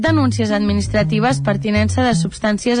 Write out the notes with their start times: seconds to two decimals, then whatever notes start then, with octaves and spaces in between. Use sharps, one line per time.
0.08 G#2
0.50 C#4
0.68 F2
0.85 G#1
1.00 D#3
1.30 C#3
1.76 F#2
2.12 E3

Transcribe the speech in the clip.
denúncies administratives per tinença de substàncies